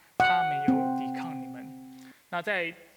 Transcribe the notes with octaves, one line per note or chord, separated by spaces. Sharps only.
F#5
C4